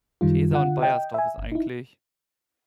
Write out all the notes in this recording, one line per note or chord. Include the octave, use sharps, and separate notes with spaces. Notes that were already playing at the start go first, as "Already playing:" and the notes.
F#2 D#3 G3 F4
D3 F4 F#5
D#5 G5
E5 G#5
G1
D#4 E4